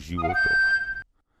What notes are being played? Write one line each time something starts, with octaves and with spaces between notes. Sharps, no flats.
D#6
F5
F#5
G6